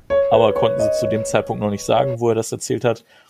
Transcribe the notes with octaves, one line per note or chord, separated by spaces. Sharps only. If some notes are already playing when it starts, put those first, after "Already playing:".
C#5
B4
C#5
D#5
C#5
C#5